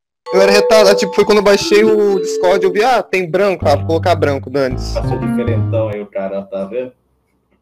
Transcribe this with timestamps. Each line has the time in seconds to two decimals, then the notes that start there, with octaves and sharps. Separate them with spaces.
0.26 B4 A5 C#6
1.01 A5
1.60 E4 F4
2.07 C#4 A4
3.62 G2
4.71 A1
5.04 C3
5.22 A#3
5.47 G#2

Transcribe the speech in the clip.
Eu era retardado, tipo, foi quando eu baixei o Discord, eu vi, ah, tem branco, ah, vou colocar branco, dane-se. Passou diferentão aí o cara, tá vendo?